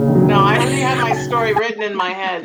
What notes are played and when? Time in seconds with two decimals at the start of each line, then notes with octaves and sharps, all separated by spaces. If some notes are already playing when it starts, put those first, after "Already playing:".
Already playing: A#2 C#3
0.08 D#3
0.15 F#3
0.23 D#3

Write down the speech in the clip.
No, I already have my story written in my head.